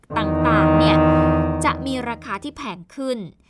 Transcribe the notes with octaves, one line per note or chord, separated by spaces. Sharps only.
E2 D#3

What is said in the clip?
ต่างๆเนี่ยจะมีราคาที่แพงขึ้น